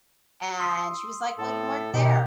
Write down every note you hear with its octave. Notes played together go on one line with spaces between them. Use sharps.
C6 D#6 E6
A2 A4
B2 D#3 D#4 G4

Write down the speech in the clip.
And she was like, well, you weren't there.